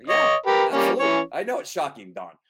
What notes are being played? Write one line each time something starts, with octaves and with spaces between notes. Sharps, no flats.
C#5 D#5
G4 A#4 B4
G3 A#3 C#4
E3 C#4 C#5